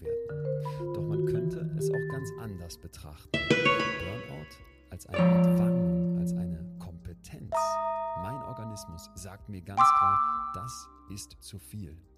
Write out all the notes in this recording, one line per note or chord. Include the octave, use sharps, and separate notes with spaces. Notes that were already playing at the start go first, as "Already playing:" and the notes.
A#4
D3
C5
B5
F4
D#3
F#4
E3
D#3
G4
A6
G#2
E5
B4
C#5
B5
F3 C#5 D5
E5 A#5 D#6
G5 C6 D6 E6